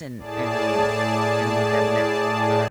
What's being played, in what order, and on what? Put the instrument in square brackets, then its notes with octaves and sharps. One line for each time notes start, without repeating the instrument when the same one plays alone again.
[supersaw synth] A2 G#4 D5 A5